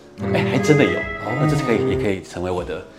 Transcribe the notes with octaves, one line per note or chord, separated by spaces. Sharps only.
G2 A#2
G#4
E5
D#4
C3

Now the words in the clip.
哎，还真的有，那这是可以，也可以成为我的